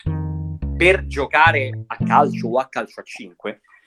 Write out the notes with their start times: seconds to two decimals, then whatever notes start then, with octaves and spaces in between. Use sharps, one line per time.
0.06 F2 D#3
0.62 C#2
1.46 A2
2.00 B2 F3 A3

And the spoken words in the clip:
per giocare a calcio o a calcio a 5,